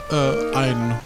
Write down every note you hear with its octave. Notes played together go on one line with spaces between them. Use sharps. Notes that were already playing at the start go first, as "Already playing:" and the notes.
Already playing: D5
A#4
A#3
D#4
G#4
D4
F4